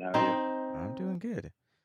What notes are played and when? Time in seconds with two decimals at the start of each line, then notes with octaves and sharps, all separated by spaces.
0.14 C4 D#4